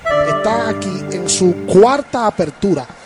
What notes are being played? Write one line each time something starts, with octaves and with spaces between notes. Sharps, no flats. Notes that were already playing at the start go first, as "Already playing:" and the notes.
E5
D3 D5
G3
G2
G2
D3
G3
G2
G2
A#3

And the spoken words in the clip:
está aquí en su cuarta apertura